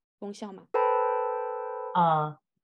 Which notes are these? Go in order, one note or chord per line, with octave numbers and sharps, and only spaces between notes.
A4 B4 C5 G5 A5 B5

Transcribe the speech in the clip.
功效吗？呃，